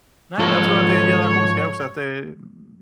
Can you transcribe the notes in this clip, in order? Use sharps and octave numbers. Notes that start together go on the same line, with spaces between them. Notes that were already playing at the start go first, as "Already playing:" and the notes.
G#2 F3 A4 C#5